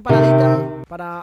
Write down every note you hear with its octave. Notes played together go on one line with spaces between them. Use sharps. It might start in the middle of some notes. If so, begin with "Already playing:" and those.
C3 D#3